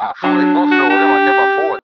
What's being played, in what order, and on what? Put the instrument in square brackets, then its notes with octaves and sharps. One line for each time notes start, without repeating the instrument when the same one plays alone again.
[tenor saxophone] F#3 [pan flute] D4
[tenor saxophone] F#4
G4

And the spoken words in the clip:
ah, fan vi går och frågar. Man kan ju bara få ett